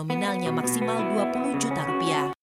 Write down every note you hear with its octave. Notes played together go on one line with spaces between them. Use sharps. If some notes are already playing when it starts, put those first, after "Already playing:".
B3
B3
B2
B2
B3
E4
B3
B3
C#3
C#4
F#4
C#4